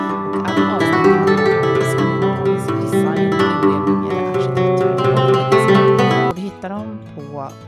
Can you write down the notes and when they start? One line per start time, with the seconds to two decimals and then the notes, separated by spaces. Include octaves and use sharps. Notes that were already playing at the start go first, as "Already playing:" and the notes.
Already playing: G3 D4 E4
0.09 G2
0.33 G2
0.48 E4
0.57 G2 D4
0.80 E3 E4
0.93 F#4
1.04 G2 G4
1.27 G3 A4
1.37 A4
1.46 G4
1.51 C3
1.63 E4
1.75 C3
1.81 E4
1.98 G2 E4
2.22 G3
2.45 G3
2.68 A2
2.92 G3
3.16 G3
3.32 E4
3.39 G2 D4
3.63 G2
3.87 G2
4.10 F#3
4.34 C3
4.57 F#3
4.81 C3
4.98 C4
5.04 C3
5.17 C4
5.28 C3
5.34 C4
5.52 C3 A3
5.68 G3
5.74 C3 A3
5.98 G3 B3
6.11 E4